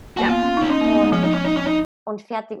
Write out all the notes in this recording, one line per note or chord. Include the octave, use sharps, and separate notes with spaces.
A#3 F#4
B3 F4
C#4
C#4 D#4
C#4 D#4
A#3
B3
G#3
F3 C#4
D#4
C#4
D#4
C#4
D#4